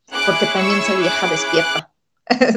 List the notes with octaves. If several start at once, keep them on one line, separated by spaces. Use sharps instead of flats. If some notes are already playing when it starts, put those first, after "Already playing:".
C#4 E4 G#4 D6 F#6
C#6 E6
D6 F#6
D6 F#6